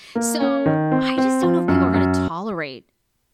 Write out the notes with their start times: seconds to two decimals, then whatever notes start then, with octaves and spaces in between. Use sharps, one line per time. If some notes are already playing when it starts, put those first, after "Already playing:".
0.15 A#3
0.40 C#4
0.66 D#3
0.92 C4
1.18 C4
1.43 F3
1.68 F#2
1.94 F#2